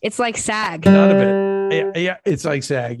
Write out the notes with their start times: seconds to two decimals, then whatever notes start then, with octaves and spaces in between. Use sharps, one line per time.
0.86 G3